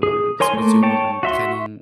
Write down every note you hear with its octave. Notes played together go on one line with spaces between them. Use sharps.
G#4
A#4 C#5 G#5 C6
A3 A#3
C#5 G5 A5
F#4 E5 C6